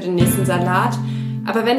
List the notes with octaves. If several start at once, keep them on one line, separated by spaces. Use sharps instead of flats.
C3 A3 B3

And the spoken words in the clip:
den nächsten Salat. Aber wenn